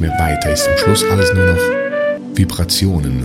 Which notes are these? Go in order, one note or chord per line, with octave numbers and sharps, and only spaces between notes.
F#5
F5
D5
D5
C#5
A4
A4
B4
B4
B4
C#5
D5